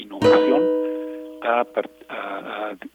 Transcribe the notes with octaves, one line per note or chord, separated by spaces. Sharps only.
D#4 B4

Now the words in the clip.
innovación a, a